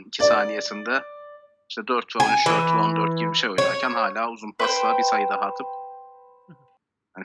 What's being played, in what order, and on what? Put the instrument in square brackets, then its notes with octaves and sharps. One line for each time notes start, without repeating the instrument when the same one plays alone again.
[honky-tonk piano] D5
[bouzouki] G#5
E3
C#5
[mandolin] B4 C5 G5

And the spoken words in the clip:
2 saniyesinde işte 4 ve 13, 4 ve 14 gibi bir şey oynarken hala uzun pasla bir sayı daha atıp hani